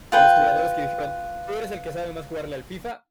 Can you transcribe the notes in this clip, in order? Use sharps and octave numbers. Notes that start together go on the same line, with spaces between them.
F4 B4 G5